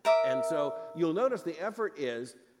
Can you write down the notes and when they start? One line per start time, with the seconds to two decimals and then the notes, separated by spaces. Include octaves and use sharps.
0.05 A#4 E5 D6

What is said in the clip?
And so you'll notice the effort is